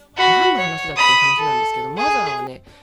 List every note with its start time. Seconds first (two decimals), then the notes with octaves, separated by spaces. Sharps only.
0.17 F#4 B5
0.57 C#5
0.96 B5 D#6
1.38 A4
1.97 G#4